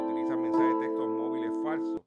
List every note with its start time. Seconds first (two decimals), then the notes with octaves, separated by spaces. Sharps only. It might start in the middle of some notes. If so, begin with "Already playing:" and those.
Already playing: A3 C4 E4 D5 G5
0.53 A3 E4